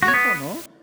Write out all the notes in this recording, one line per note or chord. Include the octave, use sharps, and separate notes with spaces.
F#4
C#5
B3